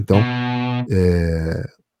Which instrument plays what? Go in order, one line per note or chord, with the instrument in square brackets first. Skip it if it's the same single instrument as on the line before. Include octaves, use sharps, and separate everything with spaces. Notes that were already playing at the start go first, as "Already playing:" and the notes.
[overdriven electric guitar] B2